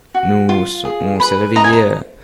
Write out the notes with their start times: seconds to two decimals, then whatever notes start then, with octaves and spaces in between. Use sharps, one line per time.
0.14 F#4
0.49 F4
0.85 G#4
1.20 B4 B5
1.56 D#5 A#5
1.64 G#5
1.73 A#5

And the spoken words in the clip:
nous, on s'est réveillé